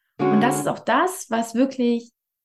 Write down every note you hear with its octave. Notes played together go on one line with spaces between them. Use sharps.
D3 G#3 C#4 F#4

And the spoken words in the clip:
Und das ist auch das, was wirklich